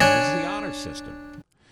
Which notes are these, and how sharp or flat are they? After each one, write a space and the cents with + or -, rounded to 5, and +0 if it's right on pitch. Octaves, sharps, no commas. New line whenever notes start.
D4 +0 C#5 +0 G#5 -5